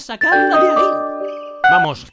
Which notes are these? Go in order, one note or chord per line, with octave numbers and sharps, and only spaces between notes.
A6
D4 F#4 A4 D5 G5 G6
D#5 D#6
D#6
D5 D6
G4 D5
F#5 F#6